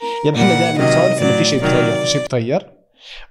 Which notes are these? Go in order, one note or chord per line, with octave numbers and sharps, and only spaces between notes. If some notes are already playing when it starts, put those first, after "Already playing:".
Already playing: A#4
A#2 G3 F#5
C3 D#3 F#3 D#5
A2 F#3 D5
C3 D#3 F#3 D5